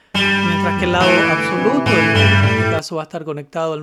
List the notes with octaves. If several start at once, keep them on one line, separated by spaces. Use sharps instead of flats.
G2 G3
E2
G2
A2 E3
D3
C3
A2 E3
G2 G3
A2 G3